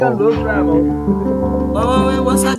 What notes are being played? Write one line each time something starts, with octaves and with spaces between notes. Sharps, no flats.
D3
D2
D3
D3
D3
G3
C4
D2
C4
D2
G3
C4
G3